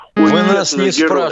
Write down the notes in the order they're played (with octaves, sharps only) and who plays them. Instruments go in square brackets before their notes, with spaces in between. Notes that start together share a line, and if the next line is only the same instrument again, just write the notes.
[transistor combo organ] G#3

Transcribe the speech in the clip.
Вы нас не героев.